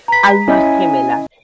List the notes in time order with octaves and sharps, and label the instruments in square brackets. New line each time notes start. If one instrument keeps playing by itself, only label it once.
[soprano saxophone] B4 [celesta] A#5 B6
[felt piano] C#4 E4 D#5 [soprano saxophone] G#5